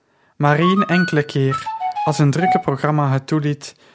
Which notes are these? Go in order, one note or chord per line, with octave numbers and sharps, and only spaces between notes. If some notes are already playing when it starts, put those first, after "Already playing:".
C#6
D#6
F#6
E6
A5
F#5
G#5
F#5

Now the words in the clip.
maar één enkele keer, als een drukke programma het toeliet,